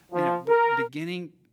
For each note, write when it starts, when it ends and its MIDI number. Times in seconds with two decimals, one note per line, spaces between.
0.12 0.35 53
0.48 0.80 70